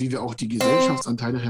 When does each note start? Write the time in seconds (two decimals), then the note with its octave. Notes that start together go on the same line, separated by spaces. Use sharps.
0.61 C4